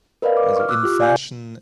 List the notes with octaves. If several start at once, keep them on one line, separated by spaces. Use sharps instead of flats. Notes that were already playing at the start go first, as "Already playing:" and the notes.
A#4 B4 D5 D#5 F5
D6
C#6 F6
D6 E6 F#6
F4 G4
D5 F5 G#5 G6